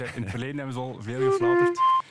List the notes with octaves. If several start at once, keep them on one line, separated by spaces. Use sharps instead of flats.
G4
F4
C6